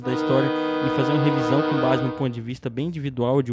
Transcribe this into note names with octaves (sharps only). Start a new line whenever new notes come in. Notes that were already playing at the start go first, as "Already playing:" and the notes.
D#3 B3